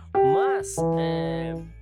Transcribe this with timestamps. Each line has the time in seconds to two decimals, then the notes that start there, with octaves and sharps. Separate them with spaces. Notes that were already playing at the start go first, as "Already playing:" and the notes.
0.15 G4
0.77 E3